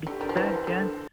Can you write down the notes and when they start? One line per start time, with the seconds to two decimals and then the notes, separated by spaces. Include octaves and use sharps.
0.06 D3 G4
0.21 G3 A#4
0.29 F3
0.37 E3 C5
0.67 D3 A4